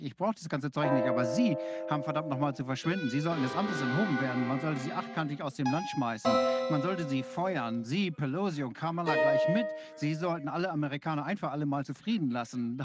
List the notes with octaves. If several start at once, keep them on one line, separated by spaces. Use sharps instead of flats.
E4 C5 D#5 E5 G5 A5
B4
C4 E4 G4 G#4 A#4 C5
B3 D#4 F#6
E5
A#3
G#5
B3 C4 E5
D#4 A#4 D#5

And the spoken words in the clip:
Ich brauche das ganze Zeug nicht. Aber Sie haben verdammt nochmal zu verschwinden. Sie sollten des Amtes enthoben werden. Man sollte Sie achtkantig aus dem Land schmeißen. Man sollte Sie feuern. Sie, Pelosi und Kamala gleich mit. Sie sollten alle Amerikaner einfach alle mal zufrieden lassen.